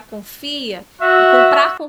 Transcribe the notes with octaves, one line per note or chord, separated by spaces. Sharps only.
F#4 E5